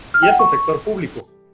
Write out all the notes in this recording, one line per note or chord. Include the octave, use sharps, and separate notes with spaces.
F6
G5
F#5
C#6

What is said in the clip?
Y eso sector público.